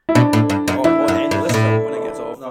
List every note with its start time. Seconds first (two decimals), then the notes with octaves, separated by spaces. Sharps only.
0.09 E4
0.15 B2 D4
0.33 A2
0.50 G2
0.68 F#2
0.84 E2 E4
1.08 F#2
1.31 G2
1.49 B2
1.54 A2